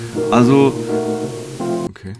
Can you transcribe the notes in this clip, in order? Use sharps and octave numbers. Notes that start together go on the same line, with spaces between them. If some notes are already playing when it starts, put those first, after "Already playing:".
Already playing: A#2
A3 D#4 F#4 A#4
A#2
A3 D#4 F#4 A#4
C3
F3 A3 C4 F4